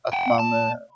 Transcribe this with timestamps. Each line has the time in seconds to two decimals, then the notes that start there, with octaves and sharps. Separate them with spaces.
0.13 F#5 G5
0.39 A5